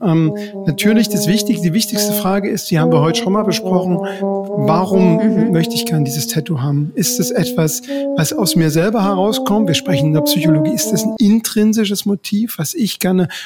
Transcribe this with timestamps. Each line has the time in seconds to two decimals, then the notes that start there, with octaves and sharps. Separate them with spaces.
0.25 G#3
0.53 G3
0.82 G#3
1.09 G#3
1.94 G#3
2.79 B3
3.07 A#3
3.36 A3
3.64 F#3
3.92 G3
4.20 G3
4.49 G#3
4.92 A3
5.34 A#3
7.03 B3
7.88 C#4
8.31 D#4
9.01 C#4
9.30 C4
9.58 C#4
9.86 C#4
10.14 D4
10.42 D#4
10.84 A3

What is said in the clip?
Ähm, natürlich das Wichtige, die wichtigste Frage ist, die haben wir heute schon mal besprochen, Warum mhm. möchte ich gern dieses Tattoo haben? Ist es etwas, was aus mir selber herauskommt? Wir sprechen in der Psychologie. Ist das ein intrinsisches Motiv, was ich gerne,